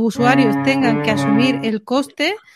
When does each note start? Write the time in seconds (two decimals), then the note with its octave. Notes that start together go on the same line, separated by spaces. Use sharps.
0.16 C#3
0.81 D3
1.14 C#3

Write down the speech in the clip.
usuarios tengan que asumir el coste,